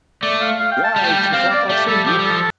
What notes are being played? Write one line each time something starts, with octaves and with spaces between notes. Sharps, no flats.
A3 D5
F5
F5
G5
A5
G3 G5
A3
G5
G3
G5
C4 F5
D5
A3 G4
G3 A4
F3 G4
G3
A4
F3